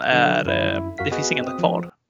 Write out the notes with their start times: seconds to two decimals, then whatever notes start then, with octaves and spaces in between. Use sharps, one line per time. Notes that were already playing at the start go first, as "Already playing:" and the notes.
0.12 D3 F#3
0.45 F#2 E4
0.98 F#2 F#4 A#4 F5 B6
1.11 B3 F#4 G#4 B4 D#5
1.43 C4 D#6
1.59 F3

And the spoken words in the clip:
är eh, det finns ingen där kvar.